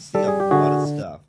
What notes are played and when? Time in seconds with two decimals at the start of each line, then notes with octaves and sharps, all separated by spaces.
0.15 G3 A4
0.28 G#4
0.40 G4
0.51 D3 F#4 G#4